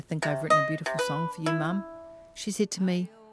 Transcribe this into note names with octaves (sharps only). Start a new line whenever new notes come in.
C3
D#5
C3
B4
E4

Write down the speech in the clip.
think I've written a beautiful song for you, Mum, she said to me,